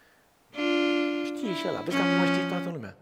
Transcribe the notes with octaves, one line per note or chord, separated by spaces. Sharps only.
D4 F4
E4
F3 C#4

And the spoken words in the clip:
Știe și ăla. Vezi că acum știe toată lumea.